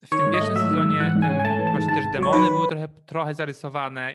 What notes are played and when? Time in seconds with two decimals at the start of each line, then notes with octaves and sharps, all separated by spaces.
0.12 D#3 C#5
0.27 G#2
0.34 D#5
0.41 A3
0.56 F#3 E5
0.71 D#3
0.78 E5
0.85 G#2
1.00 E3 F#5
1.15 G#2
1.22 G#5
1.29 C#4
1.39 G#5
1.44 A3 A5
1.59 E3
1.67 A5
1.74 G#2
1.88 G#2 A5
2.03 G#1
2.18 F#3 C#5
2.33 D#3 B4